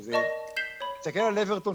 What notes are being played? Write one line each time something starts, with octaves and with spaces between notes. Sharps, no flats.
A#4 D5 D#5 A5 C#6 A#6
G6 B6 C7 E7 G7
C#5 B5
B5